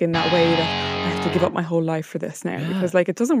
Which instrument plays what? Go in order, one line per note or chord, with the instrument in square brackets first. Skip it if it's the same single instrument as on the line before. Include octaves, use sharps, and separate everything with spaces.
[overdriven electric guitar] F#2 G#4